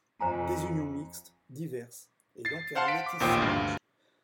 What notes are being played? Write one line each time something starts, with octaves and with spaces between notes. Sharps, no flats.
F2 C5 G#5 A#5
A6 C7
C5 F5 F#5 A5 C6
B6 D7
D6
A1 D#2 A#2 C5 G5 D#6
D2 G2 F5